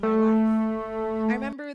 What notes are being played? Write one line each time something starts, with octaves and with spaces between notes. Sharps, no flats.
A3